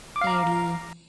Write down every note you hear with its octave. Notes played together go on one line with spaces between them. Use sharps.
D6
F5
A#5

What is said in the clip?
el,